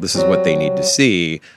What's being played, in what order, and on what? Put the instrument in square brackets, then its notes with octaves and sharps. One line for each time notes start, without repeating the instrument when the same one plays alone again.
[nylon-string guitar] F#3 G3 C4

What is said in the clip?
this is what they need to see.